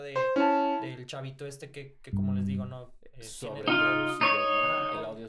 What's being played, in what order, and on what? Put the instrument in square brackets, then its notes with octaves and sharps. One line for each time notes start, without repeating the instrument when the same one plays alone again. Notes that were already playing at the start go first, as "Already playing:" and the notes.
[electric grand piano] C5
[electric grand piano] C#4 [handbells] E4 A5
[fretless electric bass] G2
[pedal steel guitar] D#4 F4
D#4 C#5 C#6